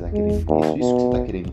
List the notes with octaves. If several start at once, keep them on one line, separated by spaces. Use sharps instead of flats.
G#3
D#2
B2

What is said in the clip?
está querendo, isso, isso que você está querendo